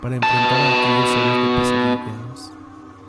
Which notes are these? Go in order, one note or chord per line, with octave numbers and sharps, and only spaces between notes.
B2 A5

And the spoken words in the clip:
para enfrentar a aquellos seres de pesadillas.